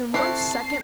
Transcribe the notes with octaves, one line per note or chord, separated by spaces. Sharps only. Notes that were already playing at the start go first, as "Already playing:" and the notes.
C4 E4 G4 A4 A5 C#6 F#6 C7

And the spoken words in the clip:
in one second,